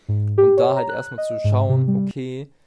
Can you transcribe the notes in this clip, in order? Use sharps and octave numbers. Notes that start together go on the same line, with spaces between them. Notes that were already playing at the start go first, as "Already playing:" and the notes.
G#2
G4
C#5
A#5
F#6
D#5
G#2
C3
G3